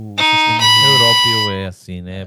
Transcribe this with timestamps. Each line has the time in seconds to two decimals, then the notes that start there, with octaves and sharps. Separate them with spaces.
0.17 D#4
0.61 B5